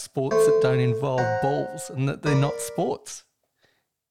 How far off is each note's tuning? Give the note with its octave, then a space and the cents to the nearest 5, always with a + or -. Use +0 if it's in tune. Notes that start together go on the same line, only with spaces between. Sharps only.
A3 +0 C5 -20
C5 +20 F#5 +0 A#5 +0
A#4 +0 D5 +0 B5 +0